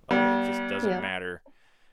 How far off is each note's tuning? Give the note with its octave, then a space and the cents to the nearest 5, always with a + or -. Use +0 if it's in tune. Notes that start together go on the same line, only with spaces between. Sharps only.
G3 -25 B3 -45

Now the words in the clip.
Like it just doesn't matter.